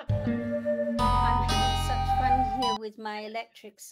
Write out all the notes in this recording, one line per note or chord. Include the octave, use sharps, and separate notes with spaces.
G#2 D5
A#3
F1 B3 A#5
D#4 G#4 G5
B5